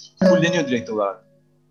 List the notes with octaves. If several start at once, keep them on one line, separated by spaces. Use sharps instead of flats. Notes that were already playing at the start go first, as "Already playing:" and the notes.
F#3 G#3 C#5